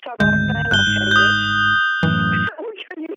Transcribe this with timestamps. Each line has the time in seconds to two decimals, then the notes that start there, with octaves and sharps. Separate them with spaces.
0.20 G#1 D2 G#3 G6
0.71 G1 G2 F#6 G7
0.87 G#2
1.11 D#6 G6
2.03 F#2 A2 E3